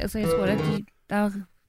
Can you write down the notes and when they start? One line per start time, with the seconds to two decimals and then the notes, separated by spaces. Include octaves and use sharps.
0.23 E3
0.46 C#3
0.58 D#3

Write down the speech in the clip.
Altså jeg tror, at de, der er,